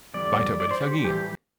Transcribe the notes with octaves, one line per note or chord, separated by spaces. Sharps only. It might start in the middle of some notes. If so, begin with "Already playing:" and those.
E2 D3 G3 D5
D5
C5
G4
A2 E3 G3 G4